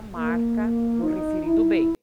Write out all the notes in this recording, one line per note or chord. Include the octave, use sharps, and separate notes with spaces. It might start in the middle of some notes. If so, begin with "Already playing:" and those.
A#3
D#4
E4